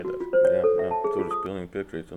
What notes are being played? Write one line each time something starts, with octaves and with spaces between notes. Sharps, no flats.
F#4
F4
C5
C#5
A4
E5
A5
G#4
F4
D#6